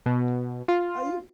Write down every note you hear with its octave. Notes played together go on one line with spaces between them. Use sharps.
B2
F4